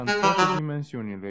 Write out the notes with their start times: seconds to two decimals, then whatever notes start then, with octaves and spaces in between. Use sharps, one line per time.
0.07 G#3
0.23 G3
0.38 F#3